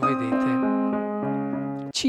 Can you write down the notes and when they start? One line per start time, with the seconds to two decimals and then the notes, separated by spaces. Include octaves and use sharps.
0.02 C4 D#6
0.32 C4
0.62 G#3
0.93 G#3
1.22 C#3
1.53 C#3